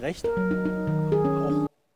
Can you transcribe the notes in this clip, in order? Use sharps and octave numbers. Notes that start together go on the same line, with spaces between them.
A#4
F#3
D#4
D#4
D#3
G#4
C#4
D4